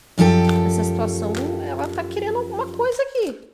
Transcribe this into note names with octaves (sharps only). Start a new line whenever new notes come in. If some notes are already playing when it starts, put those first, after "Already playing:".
F#2 F3 G4 A4 G5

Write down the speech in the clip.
essa situação, ela tá querendo alguma coisa aqui.